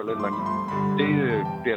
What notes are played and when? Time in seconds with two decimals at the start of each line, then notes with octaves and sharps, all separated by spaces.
0.07 G2 F3 A3 D6
0.19 C6
0.33 B5
0.38 G2 F3 A3
0.46 C6
0.68 G2 D3 G3 B5
0.99 G2 D3 G3
1.30 E2 C3 G3 A5
1.45 G5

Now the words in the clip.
eller et eller andet. Det øh, bliver